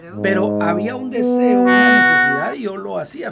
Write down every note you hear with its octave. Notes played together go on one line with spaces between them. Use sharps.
G#2
B3
F#4